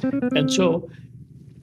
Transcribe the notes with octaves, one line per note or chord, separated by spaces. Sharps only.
C4
C#4
B3
C4